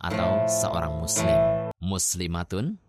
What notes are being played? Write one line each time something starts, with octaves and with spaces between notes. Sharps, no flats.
A2 F3 A3
A2 E3 A3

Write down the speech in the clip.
atau seorang muslim. Muslimatun,